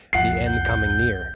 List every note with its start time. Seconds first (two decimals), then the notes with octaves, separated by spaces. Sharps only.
0.13 C2 F2 F#5 C7
0.46 G6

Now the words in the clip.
the end coming near.